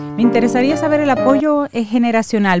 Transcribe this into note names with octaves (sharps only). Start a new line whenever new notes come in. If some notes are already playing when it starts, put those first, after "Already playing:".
Already playing: D3
G3 A#3 D4
A#2 D5
G#3 D4 D#5